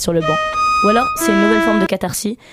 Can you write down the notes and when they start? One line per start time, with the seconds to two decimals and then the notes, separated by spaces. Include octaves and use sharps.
0.22 D#5
0.55 D#6
1.19 E4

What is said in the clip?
sur le banc. Ou alors, c'est une nouvelle forme de catharsis